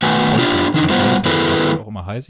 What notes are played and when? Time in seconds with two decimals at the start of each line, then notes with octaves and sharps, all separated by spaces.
0.02 D#3 A3 B3 F#4 B4 G#5
0.38 D4 F4 G4 D5
0.74 D#3 D4 D#4
0.89 A2 G3 B3 F4 C5 F#5
1.25 D#3 B3 E4 G#4 A4 B4